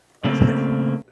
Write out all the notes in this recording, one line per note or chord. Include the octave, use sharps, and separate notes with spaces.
C#3 A3 A#3 C4